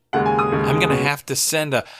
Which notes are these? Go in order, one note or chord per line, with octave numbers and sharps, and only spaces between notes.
D#2 C#3 G#3 F#5
G#5
D#6
D#2 C#3 G#3
B2 G#3 C#4